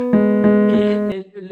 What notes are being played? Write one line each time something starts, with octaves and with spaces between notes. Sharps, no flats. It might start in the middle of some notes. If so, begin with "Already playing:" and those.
Already playing: B3
G#3
G#3
G#3